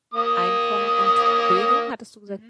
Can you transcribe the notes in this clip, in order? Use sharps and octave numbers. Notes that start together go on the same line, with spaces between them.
A#3 D#6